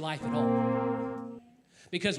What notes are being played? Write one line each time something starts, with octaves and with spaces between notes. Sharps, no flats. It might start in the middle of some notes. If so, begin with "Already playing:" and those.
A#2 A#3 C4